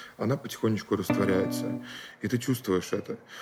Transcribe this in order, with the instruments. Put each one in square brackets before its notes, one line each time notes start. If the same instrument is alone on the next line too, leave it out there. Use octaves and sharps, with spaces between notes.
[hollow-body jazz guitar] B2 D4